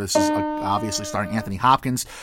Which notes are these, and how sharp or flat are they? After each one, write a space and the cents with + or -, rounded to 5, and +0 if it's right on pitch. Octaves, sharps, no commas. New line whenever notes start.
D#4 -45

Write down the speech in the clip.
This is uh, obviously starring Anthony Hopkins.